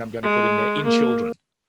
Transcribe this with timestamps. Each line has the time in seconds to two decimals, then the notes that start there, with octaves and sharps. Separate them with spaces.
0.23 G#3
0.84 A#3